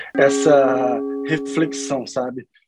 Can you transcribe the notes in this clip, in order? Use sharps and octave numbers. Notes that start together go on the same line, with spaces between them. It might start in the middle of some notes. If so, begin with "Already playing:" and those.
C#4 G#4